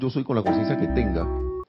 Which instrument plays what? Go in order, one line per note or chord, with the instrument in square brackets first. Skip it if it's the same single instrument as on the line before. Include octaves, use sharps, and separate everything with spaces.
[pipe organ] G3 C4 D5 [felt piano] D#4 E4 G5
[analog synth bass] C2
[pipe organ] F#4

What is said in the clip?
yo soy con la conciencia que tenga,